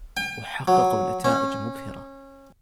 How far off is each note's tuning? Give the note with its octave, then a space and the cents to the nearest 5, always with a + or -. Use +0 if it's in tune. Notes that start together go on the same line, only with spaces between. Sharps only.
G5 +35
F#3 -5
C#4 -25